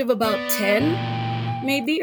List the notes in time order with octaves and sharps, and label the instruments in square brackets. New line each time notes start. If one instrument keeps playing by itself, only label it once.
[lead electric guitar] B3 [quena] D5
[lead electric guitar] A#2 E3 [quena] G5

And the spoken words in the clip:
of about 10, maybe